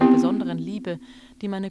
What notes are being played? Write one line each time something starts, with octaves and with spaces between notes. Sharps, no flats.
B3 C4 E4 G4